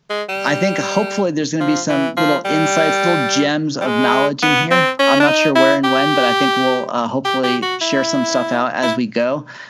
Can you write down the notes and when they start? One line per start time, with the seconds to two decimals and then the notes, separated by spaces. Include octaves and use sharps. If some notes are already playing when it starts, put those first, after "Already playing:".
0.10 G#3
0.29 G3
1.60 F3
1.89 E3
2.17 F3
2.45 G3
3.82 G3
3.86 G#3
4.43 B3
4.71 C4
4.99 C#4
5.20 D4
5.27 D#4
5.55 E4
5.84 G4
7.25 G4
7.44 G4
7.62 F#4
7.81 E4
8.83 E4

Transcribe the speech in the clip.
I think hopefully there's going to be some little insights, little gems of knowledge in here. I'm not sure where and when, but I think we'll uh, hopefully share some stuff out as we go